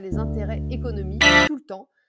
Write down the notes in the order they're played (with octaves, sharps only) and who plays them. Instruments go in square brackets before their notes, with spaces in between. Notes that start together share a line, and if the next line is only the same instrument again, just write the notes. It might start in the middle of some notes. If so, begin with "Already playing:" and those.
[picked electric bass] D2
[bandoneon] F3 D4 E5 [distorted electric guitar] G3 [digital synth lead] B6